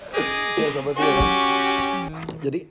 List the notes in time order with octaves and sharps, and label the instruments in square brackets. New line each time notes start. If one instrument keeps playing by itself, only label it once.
[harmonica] G#4 D#5 D6
[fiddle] C#4 G4 [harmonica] F#4 C#6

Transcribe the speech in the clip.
ya sobat ya kan. Jadi